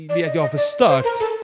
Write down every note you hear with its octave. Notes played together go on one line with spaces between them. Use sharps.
D5
D#5
D#5
D5
C5
A#4
A4